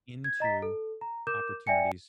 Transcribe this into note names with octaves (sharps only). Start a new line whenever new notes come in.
G#6
D#5 A#5 A6 B6
A4
A#5
A#4 D6 G6 E7
D5 E5 G5 G#5 C#7